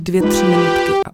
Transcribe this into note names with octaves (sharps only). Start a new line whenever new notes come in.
G#3 D#4 F4 G4 B4